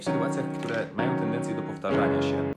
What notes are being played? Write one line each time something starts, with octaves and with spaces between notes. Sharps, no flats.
D#3 F#3 C#4
D#3 F#3 C#4
F#2 C#3 E3 G#3 C#4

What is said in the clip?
w sytuacjach, które mają tendencję do powtarzania się,